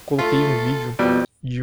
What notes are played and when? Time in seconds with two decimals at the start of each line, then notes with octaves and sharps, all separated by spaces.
0.19 A3 F4 A4
0.99 F2 B2 G3